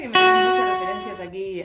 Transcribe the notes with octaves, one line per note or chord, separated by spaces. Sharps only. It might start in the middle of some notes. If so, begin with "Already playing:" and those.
F#4